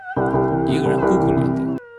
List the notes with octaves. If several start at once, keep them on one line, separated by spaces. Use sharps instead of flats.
C2
C2
E3
C3
C2
C2
E3
C3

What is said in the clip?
一个人孤苦伶仃，